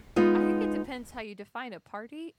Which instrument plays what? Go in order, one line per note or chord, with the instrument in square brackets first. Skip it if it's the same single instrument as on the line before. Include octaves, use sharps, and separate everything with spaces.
[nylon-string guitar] G#3 B3 D#4 F4